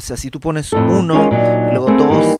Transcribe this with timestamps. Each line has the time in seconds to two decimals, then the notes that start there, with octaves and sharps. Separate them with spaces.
0.72 F2 A2 A4
1.13 D#3 G#3 C#4 D#4 F4
1.31 A#2 F#3 D4 D#4
1.86 A3 B3 C4 G#4 A#4
2.10 D#3 E3 G3 A#3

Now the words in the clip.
sea, si tú pones uno y luego dos,